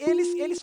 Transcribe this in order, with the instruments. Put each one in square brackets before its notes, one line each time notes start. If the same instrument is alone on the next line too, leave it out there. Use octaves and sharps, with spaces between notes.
[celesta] F4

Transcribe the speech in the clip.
eles, eles